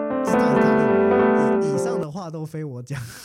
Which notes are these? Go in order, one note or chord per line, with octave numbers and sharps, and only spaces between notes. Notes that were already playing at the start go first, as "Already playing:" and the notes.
Already playing: A3 D4
C4
A3
B3
G3
A3
G3
B3
A3
G3
F3